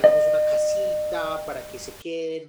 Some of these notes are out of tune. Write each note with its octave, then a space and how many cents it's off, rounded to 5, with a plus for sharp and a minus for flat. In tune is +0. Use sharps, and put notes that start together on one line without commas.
D#5 -40